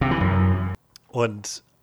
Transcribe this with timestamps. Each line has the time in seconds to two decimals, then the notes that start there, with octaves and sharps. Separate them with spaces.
0.01 C3
0.11 E3
0.21 F#2